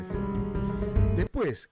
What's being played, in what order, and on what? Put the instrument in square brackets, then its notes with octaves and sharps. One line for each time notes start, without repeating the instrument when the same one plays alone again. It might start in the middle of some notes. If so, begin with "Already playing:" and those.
Already playing: [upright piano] F#3
G#3
[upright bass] B2 [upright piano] G3
[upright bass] A#2
[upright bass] B2 [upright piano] G3
[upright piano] G#3
[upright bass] A2
[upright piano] G#3
[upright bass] G2 [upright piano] A3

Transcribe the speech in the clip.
ejemplo. Después,